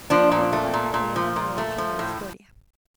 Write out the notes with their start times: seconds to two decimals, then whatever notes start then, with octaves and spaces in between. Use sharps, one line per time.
0.10 F3 D4
0.32 A#2
0.53 A3
0.73 A#2
0.94 A#2
1.16 F3
1.36 A#2
1.58 A3
1.78 F3
1.99 A2